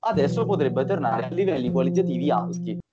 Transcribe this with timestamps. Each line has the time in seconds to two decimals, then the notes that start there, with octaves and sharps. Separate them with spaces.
0.14 B2 E3 F#3
1.67 F3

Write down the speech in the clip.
Adesso potrebbe tornare a livelli qualitativi alti